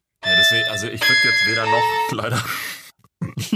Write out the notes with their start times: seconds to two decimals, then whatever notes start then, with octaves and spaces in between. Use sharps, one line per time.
0.23 E5 A6
1.01 G#6 C7
1.61 A4 A#5